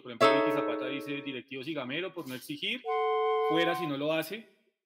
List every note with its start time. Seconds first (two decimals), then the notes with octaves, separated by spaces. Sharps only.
0.21 D#4 G#4 A4 C#5 E5
2.86 A4 F#5 C6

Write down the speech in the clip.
Por ejemplo, Viti Zapata dice directivos y Gamero por no exigir, fuera si no lo hace.